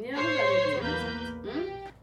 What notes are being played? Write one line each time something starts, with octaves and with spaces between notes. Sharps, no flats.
A2 C5 C#5 C7
E2 A#3 B4 G6
G4